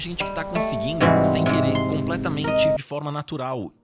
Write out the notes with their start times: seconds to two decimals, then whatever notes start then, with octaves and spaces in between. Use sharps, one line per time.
0.20 G3
0.55 A3
1.00 G#2 C3 E3 G3 C4 F#4
1.46 G#2 C3
1.75 C6
2.44 A#4 D#5